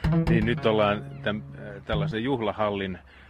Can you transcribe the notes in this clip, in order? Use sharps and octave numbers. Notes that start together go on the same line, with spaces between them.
D#3
E3
E3
D#3
C#3
D#3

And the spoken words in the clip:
Niin nyt ollaan tämän, äh, tällaisen juhlahallin